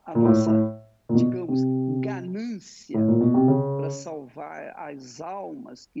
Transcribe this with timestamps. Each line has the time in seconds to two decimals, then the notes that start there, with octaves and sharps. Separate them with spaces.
0.15 A#2
0.25 A2
0.46 A2
1.09 A#2
1.14 B2
1.48 C3
2.94 A2
3.08 A#2
3.21 B2
3.34 C3
3.48 C#3